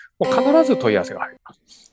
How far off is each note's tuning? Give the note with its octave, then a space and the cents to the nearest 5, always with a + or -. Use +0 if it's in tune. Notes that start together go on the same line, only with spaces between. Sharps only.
G3 +0 C4 -15